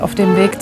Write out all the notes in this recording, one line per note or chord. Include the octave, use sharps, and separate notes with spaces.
F#3 A4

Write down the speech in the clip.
auf dem Weg